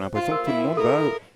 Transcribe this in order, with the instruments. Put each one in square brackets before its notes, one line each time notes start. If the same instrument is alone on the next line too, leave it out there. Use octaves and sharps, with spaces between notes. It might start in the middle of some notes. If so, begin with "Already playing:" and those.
Already playing: [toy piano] C5
[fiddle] F4
[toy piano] A#4
[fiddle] E4
[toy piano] A4 [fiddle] A#4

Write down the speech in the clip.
l'impression que tout le monde va euh,